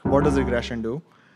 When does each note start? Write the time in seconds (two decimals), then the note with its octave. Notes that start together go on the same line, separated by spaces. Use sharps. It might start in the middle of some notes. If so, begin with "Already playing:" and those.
0.05 C#2 G3
0.21 C#2